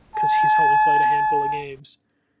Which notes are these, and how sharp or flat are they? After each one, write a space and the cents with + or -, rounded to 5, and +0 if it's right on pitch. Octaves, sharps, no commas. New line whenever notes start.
A5 -45